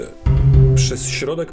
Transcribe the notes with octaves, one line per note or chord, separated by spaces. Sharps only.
C3
C#3
C3